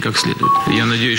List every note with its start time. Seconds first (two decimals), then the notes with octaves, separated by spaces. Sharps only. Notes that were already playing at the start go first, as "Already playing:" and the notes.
0.18 B5
0.43 C#6
0.55 G5
0.68 D4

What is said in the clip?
как следует. Я надеюсь,